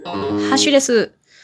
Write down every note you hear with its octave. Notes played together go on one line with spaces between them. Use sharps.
F3
G2
C#3
G#2